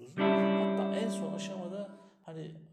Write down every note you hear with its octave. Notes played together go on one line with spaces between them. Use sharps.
G3 C#4 D4 E4